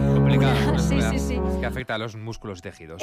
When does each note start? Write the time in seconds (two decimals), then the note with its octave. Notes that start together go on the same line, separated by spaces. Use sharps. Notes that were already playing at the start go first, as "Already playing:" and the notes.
Already playing: C#2 C#3
0.27 F#3
0.64 E3
1.35 F#3